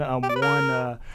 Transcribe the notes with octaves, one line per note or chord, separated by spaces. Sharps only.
G4
D5
B4
A#4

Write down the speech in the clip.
Um, one, uh,